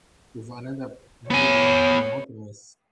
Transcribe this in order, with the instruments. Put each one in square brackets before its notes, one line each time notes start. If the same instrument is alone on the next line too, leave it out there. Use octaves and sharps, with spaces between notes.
[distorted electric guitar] B3 G#5 [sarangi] C#5